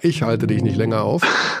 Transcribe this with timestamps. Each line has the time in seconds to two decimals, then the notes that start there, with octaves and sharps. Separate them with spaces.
0.15 D#3
0.23 A#2
0.32 E3
0.40 F3
0.49 C3